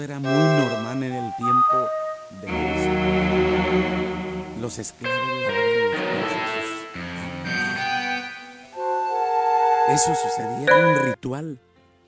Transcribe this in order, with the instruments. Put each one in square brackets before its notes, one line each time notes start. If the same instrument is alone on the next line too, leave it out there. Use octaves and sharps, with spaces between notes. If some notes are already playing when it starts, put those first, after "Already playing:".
[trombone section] G4 [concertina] C5 [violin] E5
[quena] G5
D#6
D#5
[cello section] D#2 F#3
[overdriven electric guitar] C5
A#4 A#5
D#3 F#3
E4 A4
F2
[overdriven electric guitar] G2 B2 [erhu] G6
[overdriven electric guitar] B3 [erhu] G5
[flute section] F#4 C5 [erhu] A5
[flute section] G#4 A#4 F#5
[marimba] C5 D5 B5 [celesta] F#6 G#6 D7